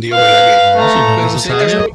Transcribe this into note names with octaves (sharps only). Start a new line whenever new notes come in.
B4 F5
A3 A#5
G#4 D#5